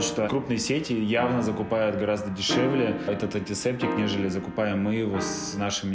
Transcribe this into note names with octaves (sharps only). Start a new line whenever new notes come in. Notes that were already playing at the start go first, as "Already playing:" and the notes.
Already playing: F2 D#3 A#3 D4
F2 C3 F3
D3 F3 C4 D#4
F3 C4 D#4 A#4
F2 D3 G#3 D#4 G4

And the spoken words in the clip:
что крупные сети явно закупают гораздо дешевле этот антисептик, нежели закупаем мы его с нашими